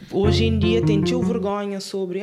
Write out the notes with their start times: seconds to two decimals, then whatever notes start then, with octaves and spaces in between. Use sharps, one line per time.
0.24 F2 C#3 F3
0.63 F3
0.83 D#3
1.03 F3
1.22 F#3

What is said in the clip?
Hoje em dia tem tio vergonha sobre.